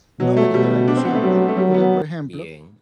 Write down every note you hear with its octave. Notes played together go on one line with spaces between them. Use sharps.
B2 F#3
A3
B2 G3
D4
C4
B3
A3
F#3 G3
A3
F#3 G3
B3